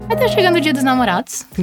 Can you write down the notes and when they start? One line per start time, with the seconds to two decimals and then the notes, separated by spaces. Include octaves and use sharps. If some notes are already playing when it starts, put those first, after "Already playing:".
Already playing: B2 G#3 B3
0.11 D#5
0.29 E5
0.35 D#5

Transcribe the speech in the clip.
Aí tá chegando o dia dos namorados.